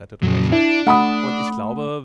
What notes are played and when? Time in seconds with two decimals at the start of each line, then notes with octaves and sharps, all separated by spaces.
0.23 F2 A#2 C#3 F#3
0.52 D4 E4
0.87 A3 F#5 B5 D#6